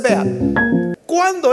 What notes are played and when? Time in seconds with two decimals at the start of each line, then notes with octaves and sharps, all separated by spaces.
0.09 G3
0.24 B2
0.40 C#2
0.56 A#3 G#6
0.72 F3